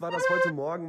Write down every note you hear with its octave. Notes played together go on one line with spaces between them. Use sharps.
A#5
B4
C5